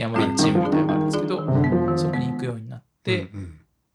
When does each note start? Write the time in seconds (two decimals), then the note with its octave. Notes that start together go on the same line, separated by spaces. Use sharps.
0.14 G3 C4 F4 G#4
0.39 D#3 G3
0.55 F3
0.64 D4 F4 G#4 D5
0.72 D#3
0.89 D#3 G3
1.14 D4 F4 G#4 D5
1.39 D#3
1.48 C3
1.55 D3
1.64 G#3 B3
1.72 F3
1.88 D#3
2.13 G#3 B3